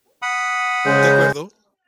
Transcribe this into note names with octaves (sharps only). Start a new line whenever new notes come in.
F#5 B5 D#6
C#3 G#3 C5